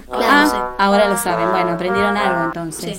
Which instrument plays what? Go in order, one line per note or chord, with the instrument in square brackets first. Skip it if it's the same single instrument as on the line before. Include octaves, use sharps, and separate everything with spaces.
[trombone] B2
A#3
A2
A#3
C3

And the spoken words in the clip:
Ahora Claro. Ah, no sé. ahora lo saben. Bueno, aprendieron algo entonces.